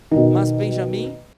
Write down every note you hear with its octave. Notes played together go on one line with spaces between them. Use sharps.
B2 D#3